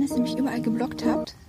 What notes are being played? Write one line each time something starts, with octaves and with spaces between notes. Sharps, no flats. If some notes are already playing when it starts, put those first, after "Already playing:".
Already playing: D#3
A#3 D#4
D#3
A#3 D#4